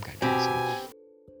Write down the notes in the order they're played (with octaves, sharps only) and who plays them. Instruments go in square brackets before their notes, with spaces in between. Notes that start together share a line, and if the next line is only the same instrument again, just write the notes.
[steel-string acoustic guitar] B2 [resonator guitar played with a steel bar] C4 G4 [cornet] G#5